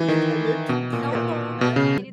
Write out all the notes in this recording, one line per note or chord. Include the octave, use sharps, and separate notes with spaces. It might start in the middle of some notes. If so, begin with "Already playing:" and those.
Already playing: E3
D#3
B2
A#2
A#2
B2
C#3